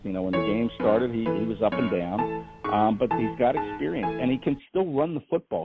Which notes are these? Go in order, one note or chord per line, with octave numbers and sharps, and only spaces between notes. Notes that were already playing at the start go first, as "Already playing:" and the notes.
E3 A3 C#5
F#2 B4
E3 A3 B4
F#2 C#5
E3 A3 A5
G#2 C#6
E3 A3 A5
G#2 A5
E3 A3 G#5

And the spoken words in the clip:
You know, when the game started, he he was up and down. Um, but he's got experience, and he can still run the football.